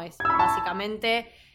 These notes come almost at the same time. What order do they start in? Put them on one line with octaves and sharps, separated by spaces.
G#6 E6 B5 C#6 A5